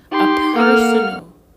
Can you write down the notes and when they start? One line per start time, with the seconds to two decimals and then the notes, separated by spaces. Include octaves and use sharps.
0.12 D#4 G4 C6
0.56 A#3 A4 F#5 F6